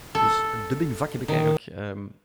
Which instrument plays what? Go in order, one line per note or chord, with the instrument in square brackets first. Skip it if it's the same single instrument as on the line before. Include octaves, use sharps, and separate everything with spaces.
[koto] A4
D#3